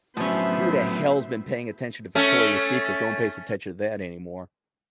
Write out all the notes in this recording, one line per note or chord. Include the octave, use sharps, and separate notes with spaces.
A2 F3 F#3 B3 C#4 C5 E5
A3 C#4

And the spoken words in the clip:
who the hell's been paying attention to Victoria's Secrets? No one pays attention to that anymore.